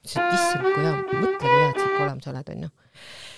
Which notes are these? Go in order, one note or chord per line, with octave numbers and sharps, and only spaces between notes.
F4
G4
G4
B4
G4